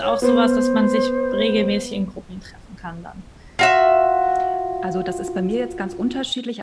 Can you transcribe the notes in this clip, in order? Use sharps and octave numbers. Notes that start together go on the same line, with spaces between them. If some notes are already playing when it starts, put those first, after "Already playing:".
C#5
B3 C5
F4 F#4 E5